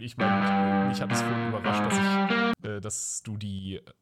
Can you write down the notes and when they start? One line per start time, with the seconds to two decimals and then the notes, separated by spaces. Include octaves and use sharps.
0.21 G2
0.42 G2
1.11 A#2
1.66 G#2
1.91 G3
2.30 A#3